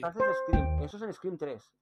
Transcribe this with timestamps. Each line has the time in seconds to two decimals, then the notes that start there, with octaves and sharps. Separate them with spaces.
0.20 C5
0.53 D#2 G5